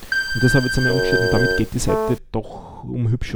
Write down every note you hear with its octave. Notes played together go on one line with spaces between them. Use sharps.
G6
F#2
A3